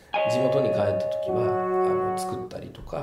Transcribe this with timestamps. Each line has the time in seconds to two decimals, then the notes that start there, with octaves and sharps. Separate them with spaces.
0.14 C#5 D#5 G#5
1.27 F#3 F#4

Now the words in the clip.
地元に帰った時はあの作ったりとか。